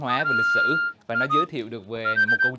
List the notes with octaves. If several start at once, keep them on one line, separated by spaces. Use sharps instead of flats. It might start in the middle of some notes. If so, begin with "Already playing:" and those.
D#6
G6
F6
F6
D#6
F6
G6
G6
G6